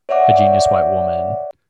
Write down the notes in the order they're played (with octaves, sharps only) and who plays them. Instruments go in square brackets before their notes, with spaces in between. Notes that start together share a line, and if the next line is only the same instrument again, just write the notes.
[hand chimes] C#5 D5 E5 F#5 D6